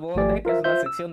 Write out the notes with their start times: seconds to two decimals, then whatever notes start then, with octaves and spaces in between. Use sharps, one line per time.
0.15 G#1 F3 A3 G4 D5 G#5
0.45 F4 A#4 C5 E5
0.64 F4 C5 E5 G6
0.86 E6